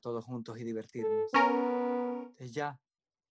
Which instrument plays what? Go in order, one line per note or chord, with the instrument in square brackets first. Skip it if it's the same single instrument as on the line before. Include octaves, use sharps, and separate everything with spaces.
[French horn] A4
[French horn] B3 [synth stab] C#4 A#4